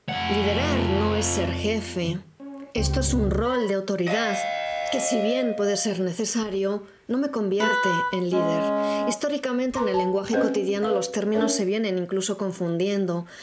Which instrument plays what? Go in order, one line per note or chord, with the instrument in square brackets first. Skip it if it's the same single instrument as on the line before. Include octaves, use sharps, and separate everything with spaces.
[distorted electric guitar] F2 F#5
[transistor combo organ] C#4
[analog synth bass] C#2 [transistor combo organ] C4 G4
[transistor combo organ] G2 B2
B4 C#5 B5
[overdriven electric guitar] D#5 F5
[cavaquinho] B4
[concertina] G#3 C#4
[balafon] B4 A#5 C6 D6
A5
C4 C#4 B4 C5 D#5
B4 F5
C#4 D4 A#4 C#5 E5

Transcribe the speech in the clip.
Liderar no es ser jefe. Esto es un rol de autoridad que si bien puede ser necesario, no me convierte en líder. Históricamente en el lenguaje cotidiano los términos se vienen incluso confundiendo.